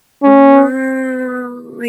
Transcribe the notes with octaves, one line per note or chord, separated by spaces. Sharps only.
C#4